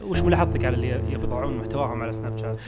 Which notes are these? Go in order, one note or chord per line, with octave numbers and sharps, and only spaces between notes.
E2 A2 F4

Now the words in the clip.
وش ملاحظتك على اللي يضعون محتواهم على سناب شات؟